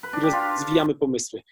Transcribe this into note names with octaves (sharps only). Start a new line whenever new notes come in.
B4
D4
G4
F4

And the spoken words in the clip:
i rozwijamy pomysły.